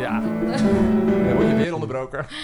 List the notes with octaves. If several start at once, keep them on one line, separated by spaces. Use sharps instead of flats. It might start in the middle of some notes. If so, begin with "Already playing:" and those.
Already playing: D4
A2
E3
E3
A2
G3
A2 F#3
A2
E3 G3
E3
E3 A3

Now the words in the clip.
Ja. En dan, eh, En word je weer onderbroken.